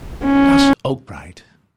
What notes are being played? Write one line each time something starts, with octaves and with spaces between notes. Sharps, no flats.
C#4